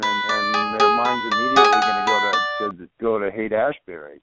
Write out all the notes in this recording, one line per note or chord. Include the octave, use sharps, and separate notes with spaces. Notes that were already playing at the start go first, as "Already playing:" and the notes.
B4
D5
G#4
G#4
B4
D5
G#4 F#5
G#5
F#5
G#4
B4
D5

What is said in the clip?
and and their mind's immediately going to go to to go to Haight Ashbury.